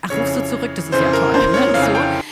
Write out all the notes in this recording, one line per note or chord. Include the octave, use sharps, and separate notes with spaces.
F2 C#3 E3 C#5
F2 C#3 E3 C5
A#4
C5
C#5
F2 C#3 E3 F5
G5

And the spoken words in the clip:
Ach, rufst du zurück, das ist ja toll. Ne? So.